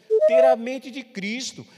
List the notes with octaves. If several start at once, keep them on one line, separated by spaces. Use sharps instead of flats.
A4
D#5
E5